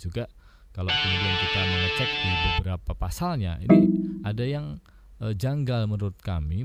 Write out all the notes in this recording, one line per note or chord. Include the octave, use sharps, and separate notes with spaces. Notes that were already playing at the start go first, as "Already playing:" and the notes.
A4 F#5
F3 G3 B3 D#4 E4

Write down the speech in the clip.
juga kalau kemudian kita mengecek di beberapa pasalnya ini ada yang e, janggal menurut kami,